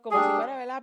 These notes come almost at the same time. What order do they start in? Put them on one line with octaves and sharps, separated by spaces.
G#4 G3 D4